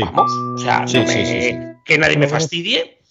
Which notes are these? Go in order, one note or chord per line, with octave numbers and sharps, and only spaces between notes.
B2 D6
E4 E7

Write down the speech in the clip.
vamos. O sea, Sí, no me- sí, sí, sí. que nadie me fastidie.